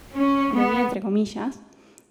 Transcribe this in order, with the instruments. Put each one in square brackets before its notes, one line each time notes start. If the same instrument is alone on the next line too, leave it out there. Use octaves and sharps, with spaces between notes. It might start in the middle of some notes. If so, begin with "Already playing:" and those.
[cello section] C#4
B3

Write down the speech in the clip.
debía entre comillas,